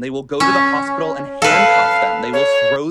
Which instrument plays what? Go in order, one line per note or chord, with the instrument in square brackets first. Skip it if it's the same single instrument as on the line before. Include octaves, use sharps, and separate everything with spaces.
[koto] C#4
[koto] A4 B4 [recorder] F5
[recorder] C#5